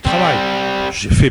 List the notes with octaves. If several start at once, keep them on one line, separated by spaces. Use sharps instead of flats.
G3 C4